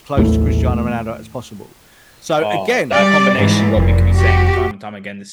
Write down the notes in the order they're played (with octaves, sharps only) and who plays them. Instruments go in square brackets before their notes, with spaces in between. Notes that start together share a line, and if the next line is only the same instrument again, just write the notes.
[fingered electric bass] A1 D#2 A2 A3
[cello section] G3 D5
G#2 E3
[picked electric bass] F1 [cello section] A#2
[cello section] F#4 G4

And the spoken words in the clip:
close to Cristiano Ronaldo as possible. So oh, again, that combination, Rob, we could be saying time and time again this